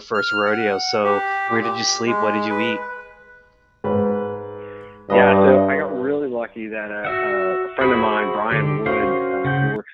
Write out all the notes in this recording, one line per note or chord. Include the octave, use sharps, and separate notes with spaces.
F6
F#5
G4
A#2
G4
G#3
B4
G#2 B4
G2 B4 D#5
F#4 E5 F#5
E4 F#4 G#4 C5 B5
D3 G4
C#4 F#4 A#4 C5 F5
C#3 F#5 G6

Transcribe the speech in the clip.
first rodeo. So where did you sleep? What did you eat yeah so i got really lucky that a, a, a friend of mine brian wood uh, works